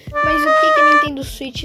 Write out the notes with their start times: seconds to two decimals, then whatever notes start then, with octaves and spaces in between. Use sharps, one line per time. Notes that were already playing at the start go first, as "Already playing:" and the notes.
0.14 D5
0.46 D#5
0.76 D5